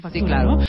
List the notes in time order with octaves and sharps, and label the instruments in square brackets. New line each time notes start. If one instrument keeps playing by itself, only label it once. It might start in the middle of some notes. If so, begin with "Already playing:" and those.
[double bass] C#2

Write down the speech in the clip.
factura, claro. ¿no?